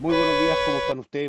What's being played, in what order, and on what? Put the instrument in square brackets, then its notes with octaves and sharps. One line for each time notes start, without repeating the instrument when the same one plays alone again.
[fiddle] B4 C#5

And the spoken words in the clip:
Muy buenos días, ¿cómo están ustedes?